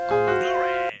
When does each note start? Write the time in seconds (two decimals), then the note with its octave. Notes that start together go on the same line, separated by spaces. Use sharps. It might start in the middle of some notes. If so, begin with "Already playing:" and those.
Already playing: F4 C5 F5
0.11 G#4
0.28 F#4